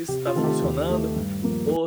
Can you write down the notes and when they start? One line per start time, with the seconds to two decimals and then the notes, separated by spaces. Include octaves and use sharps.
0.08 C3 G4
0.27 F4
0.35 D#3 A3 C4 D#4 A4
0.44 G4
0.62 D#2
0.88 D#3 A3
1.15 G2
1.42 F3 A#3